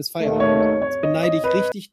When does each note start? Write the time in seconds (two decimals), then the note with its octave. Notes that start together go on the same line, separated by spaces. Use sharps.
0.20 D#2 D#3 A3
0.40 C#5
0.60 C#5
0.82 C#5
1.03 D#5
1.23 D#5
1.44 B4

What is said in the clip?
ist Feierabend. Das beneide ich richtig